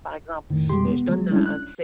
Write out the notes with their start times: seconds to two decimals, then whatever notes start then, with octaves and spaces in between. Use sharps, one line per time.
0.50 F2 A2 D#3
0.69 F2 B2 G3 G#3 G4 C6
0.85 B3
1.08 F3 F#3 G#3
1.30 G3 G#3 C#4 D4 E4
1.46 F#6